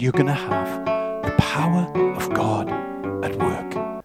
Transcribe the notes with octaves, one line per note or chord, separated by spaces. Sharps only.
F#3
A3 C#4
A3
D4 A4
D3
F#3 B3 F#4
A2
G3 C#4
G2
F#3 C#4
A3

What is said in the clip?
you're going to have the power of God at work.